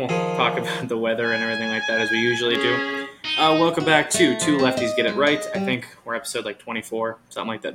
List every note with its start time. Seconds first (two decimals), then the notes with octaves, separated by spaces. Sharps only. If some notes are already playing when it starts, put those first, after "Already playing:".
0.09 D#3 F3 G#4
1.23 G#5
2.49 C#4 G#4
3.25 D#4
3.80 F#4
4.14 A3
4.41 F3
4.59 C4
4.77 D#5
5.08 G#3
5.27 D#5
5.55 G3